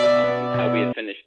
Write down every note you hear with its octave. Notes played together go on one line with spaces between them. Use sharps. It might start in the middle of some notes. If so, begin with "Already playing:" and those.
Already playing: B2 D5 E5
B3
B2